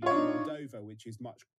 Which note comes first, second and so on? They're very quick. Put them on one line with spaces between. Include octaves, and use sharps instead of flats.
F4 C#5 D4 D#4